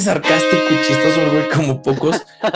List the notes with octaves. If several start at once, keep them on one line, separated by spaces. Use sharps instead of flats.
D#4 C5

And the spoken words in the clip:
sarcástico y chistoso el güey como pocos,